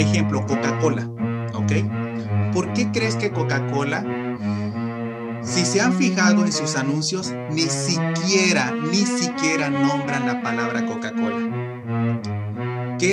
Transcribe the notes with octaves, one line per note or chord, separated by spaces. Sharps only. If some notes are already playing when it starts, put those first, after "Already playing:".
Already playing: G#2
A#2
A#2
G#2
A#2
G#2
G#2
A#2
B2
B2
G#2
A#2
B2
F#3
G#3
D#3
B2
C#3
E3
G#3
A#3
B3
C#4
C#4
B3
A#3
A#3
A#3
B2
A#2
G#2
B2